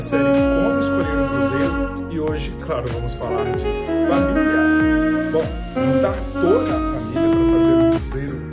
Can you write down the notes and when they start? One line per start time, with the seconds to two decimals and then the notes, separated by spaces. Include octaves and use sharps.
0.12 C#4
3.30 F#4
3.38 G#4
3.46 F#4
3.64 G#4
3.88 E4
4.04 D#4
4.11 C#4
4.36 D#4
5.76 C4
6.35 C#4
6.46 D#4
7.16 E4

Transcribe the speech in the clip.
série Como Escolher um Cruzeiro e hoje, claro, vamos falar de família. Bom, juntar toda a família para fazer um cruzeiro